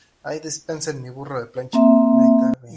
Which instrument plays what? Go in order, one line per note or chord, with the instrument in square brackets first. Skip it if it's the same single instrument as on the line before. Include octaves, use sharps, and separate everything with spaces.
[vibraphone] A#3 C4 E5